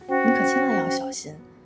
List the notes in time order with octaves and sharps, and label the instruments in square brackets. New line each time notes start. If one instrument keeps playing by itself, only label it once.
[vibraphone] C#4 C5 G5 [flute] F#4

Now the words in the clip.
你可千万要小心，